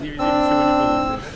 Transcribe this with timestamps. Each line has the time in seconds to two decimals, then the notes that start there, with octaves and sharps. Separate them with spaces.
0.19 C4 D4 E6